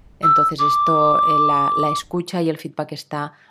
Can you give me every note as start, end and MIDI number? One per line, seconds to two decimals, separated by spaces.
0.23 0.47 88
0.59 1.98 86